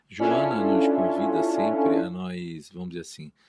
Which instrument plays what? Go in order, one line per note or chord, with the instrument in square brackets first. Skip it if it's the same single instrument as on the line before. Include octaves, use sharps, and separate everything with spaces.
[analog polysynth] C#4 D4 E4 F4 A4